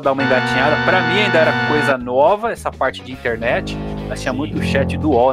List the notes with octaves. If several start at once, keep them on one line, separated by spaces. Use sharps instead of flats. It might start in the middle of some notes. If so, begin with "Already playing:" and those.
B2 A#3 F#5 A5
G#1
F1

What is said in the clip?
dar uma engatinhada. Para mim ainda era coisa nova essa parte de internet, mas tinha Sim. muito chat do UOL,